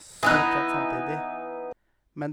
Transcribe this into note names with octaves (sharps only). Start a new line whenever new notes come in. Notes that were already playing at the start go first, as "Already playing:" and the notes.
E3 B3 D#4 D#6 E6 F#6